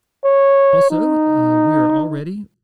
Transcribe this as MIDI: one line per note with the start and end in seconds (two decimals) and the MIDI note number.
0.24 0.90 73
0.90 2.25 63